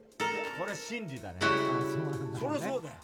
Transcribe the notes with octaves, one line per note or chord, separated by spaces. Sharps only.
A4 A#4
C#3 G3 E4 F#4